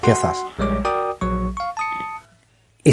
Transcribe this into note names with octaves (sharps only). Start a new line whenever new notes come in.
F#4 F#5 C6
A#1 G3 G#3 C#5 D6
F#4 A#4 D5 G5 D6 D#6
A#1 F#3 C#6
F5 C#6
A5 D#6 C#7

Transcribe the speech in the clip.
piezas y